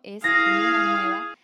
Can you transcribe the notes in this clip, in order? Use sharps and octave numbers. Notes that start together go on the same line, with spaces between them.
E4 G#4 F5 A#6